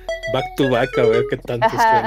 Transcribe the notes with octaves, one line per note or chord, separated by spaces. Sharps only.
E5
E5
F#5
C#5
D5
B4
A4
A4
G#4